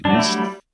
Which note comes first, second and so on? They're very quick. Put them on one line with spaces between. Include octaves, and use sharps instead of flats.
D4 F#3 A3 E4 G3